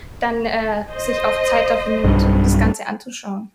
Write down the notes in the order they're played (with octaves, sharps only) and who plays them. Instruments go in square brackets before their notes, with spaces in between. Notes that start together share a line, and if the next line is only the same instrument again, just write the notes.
[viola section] C5 D#5
[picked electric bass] B1 G2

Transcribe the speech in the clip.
dann äh, sich auch Zeit dafür nimmt, das Ganze anzuschauen.